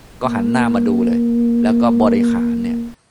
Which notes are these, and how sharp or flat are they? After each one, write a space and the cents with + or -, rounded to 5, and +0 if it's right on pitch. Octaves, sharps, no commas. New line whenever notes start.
A#3 +15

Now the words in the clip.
ก็หันหน้ามาดูเลยแล้วก็บริหารเนี่ย